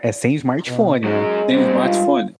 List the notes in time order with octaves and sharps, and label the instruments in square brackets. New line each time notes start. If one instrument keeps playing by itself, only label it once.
[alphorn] B2
[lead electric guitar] F#3 C#4 [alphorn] G#3
[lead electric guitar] G#2 G3 [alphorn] C4
[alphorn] F4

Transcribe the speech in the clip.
É sem smartphone, né? Sem smartphone.